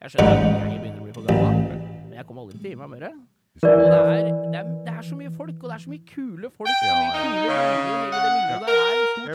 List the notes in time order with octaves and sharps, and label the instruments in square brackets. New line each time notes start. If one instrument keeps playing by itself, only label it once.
[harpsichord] A1 G#2 D#4 F#5
A1
[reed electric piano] E3 [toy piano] A#4 D5
[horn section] G5
D#4
C#3
F#5
A#4